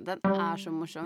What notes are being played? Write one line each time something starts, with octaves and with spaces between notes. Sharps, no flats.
G3